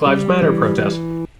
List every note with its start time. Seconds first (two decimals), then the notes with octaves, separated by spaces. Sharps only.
0.06 G3
0.41 E3
0.77 E3